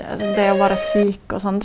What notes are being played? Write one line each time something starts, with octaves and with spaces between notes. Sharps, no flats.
D#5
C5
C#5
D#5
D#5